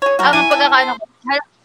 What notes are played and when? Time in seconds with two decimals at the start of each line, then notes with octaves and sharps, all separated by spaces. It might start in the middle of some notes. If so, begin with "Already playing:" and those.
0.02 G#4 C#5
0.19 F#4 A#4
0.33 E4 G#5
0.51 E4 A4
0.78 C5